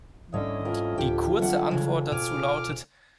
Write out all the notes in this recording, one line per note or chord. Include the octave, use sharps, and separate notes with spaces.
G#2 D3 F3 G3 C#4 E4 C#5 D#5
F2 A#4
D1 D3 F3 G4 G5
F#3 G3 C4 E5 F#5
C#3 E3 G#3
B2 G#5 D6 F6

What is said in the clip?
die, die, kurze Antwort dazu lautet,